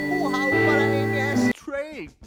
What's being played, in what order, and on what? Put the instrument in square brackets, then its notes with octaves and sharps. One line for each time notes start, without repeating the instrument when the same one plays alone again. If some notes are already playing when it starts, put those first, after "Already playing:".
Already playing: [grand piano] D3 G3 D4 [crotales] B6
[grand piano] A2 A3 E4 G4
[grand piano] B2 G3 B3 G4 [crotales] B6